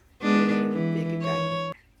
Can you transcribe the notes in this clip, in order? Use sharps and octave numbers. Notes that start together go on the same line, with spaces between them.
G#3 B3 D4
E3
C#5